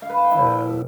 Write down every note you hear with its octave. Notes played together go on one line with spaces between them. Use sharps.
F5
B4
A5
G5
E4